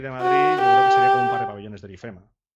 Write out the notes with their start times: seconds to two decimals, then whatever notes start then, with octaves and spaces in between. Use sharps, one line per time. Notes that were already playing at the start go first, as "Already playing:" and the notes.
0.22 F#4
0.62 G4